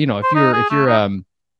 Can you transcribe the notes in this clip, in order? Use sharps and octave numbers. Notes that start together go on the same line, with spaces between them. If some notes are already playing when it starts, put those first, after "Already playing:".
C5
D#4
G#4
A3
D#4